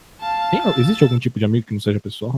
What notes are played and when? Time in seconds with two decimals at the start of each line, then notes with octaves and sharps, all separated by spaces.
0.20 F5 A5
0.62 E6 A6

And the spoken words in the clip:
Tem, existe algum tipo de amigo que não seja pessoal?